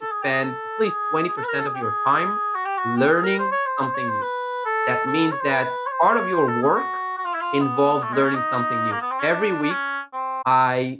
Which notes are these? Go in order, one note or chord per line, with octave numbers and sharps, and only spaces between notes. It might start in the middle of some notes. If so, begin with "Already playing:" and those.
A4
G#4
G4
G#4
A4
G#4
G#4
A4
B4
A#4
A4
G#4
G4
G#4
F#4
G4
F#4
G4
G#4
A#4
C5
C#5
C5
C5
C#5
C5
B4
A4
A4
C#5
C5
B4
C#5
C5
C#5
C5
A4
G#4
F#4
F#4
F4
E4
F4
B3
A3
G#3
C#4
D#4
A#3
B3
C4
C#4
D4
D4
C#4
C4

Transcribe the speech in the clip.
to spend at least 20% of your time learning something new. That means that part of your work involves learning something new. Every week, I